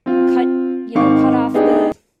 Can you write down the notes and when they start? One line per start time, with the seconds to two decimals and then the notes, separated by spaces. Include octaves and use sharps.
0.06 C4 F4
0.95 G#2 D#3 C4 F5 C#6 D6
1.54 B3 D4 D#4 G4 G#4